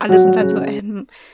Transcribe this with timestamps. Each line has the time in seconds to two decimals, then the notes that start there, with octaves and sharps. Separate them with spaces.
0.09 F#3 F#4
0.25 F#3
0.41 C#3
0.57 C#3